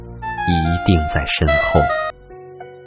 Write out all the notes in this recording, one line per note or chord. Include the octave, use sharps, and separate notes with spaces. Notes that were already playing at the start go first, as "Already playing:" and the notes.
A5
G#5
G5
F5
E5
E5
F5
D#5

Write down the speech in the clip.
一定在身后。